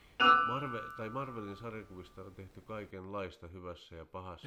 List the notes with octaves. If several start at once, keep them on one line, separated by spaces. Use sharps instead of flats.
D6 E6 F#6 D#7 F7